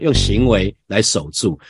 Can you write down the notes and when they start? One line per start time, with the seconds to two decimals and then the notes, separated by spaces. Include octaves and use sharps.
0.15 F#1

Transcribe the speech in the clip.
用行为来守住。